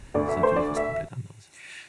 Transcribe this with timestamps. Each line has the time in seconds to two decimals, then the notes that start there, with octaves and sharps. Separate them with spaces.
0.14 D2 D3 D5
0.29 E5
0.43 C5
0.56 D5
0.77 E5